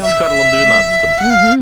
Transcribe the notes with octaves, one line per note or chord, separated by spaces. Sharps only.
E5
F#5
F5